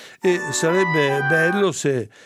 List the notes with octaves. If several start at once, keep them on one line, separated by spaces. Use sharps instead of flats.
B3 D4 F#4 A5
B5
B3 F#4 G5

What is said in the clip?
e sarebbe bello se